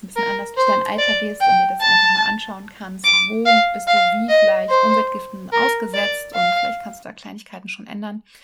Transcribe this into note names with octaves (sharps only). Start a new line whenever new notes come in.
A#4
C5
D5
G5
A5
D6
F5
F5
D#5
C5
A#4
D5
F5